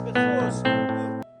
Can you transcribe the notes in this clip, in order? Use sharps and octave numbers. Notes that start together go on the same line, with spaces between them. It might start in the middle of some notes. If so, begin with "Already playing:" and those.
Already playing: B1
A2 B3
B1
A2 C4
A2